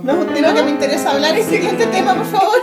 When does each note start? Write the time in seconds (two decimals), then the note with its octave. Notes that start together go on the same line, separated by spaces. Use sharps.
0.10 G#3
0.28 D4
0.45 G#3
0.62 C4
0.79 G#3
0.96 C4
1.13 G#3
1.30 C4
1.47 E3
1.64 B3
1.81 A3
1.99 C4
2.15 E3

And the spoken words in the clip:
No es un tema que me interesa hablar. El siguiente tema, por favor.